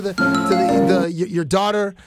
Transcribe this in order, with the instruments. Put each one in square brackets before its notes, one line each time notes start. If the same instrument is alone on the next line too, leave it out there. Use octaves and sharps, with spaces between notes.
[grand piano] A2 F3 C#4 [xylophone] F6
[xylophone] E6
F5
[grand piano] C#3 G3 C#4 F4 A#4 [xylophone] D5